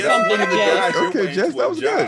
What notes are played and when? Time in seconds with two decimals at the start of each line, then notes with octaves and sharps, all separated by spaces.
0.08 E5
0.32 C5
0.51 B5
0.65 B4
0.88 B5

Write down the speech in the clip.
Just one of the Jess. guys Okay, Jess, that a was good.